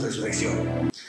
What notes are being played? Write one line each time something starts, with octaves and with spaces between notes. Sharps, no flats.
E2 B2 F#3 D4 E4
C4 D4